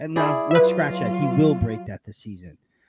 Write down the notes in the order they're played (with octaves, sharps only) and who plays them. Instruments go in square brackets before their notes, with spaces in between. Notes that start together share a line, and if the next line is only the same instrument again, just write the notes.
[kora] E4 G#4 D5
[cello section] F#3 F4 [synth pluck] B4 E5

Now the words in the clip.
And now let's scratch that. He will break that this season.